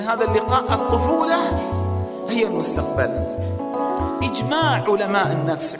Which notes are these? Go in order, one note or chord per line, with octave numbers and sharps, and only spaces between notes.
B3
F#2 A3
F#2 B3
F#2 C#4
B3
E2 C#4
B3
C#4
B3
A3
F#3
E2
F#2
F#3
A3
B3
E2 E4
F#2
E2
F#2
C#4
B3
C#4
F#4
E2 E4
F#2 E4
B2
B2
C#3 F#4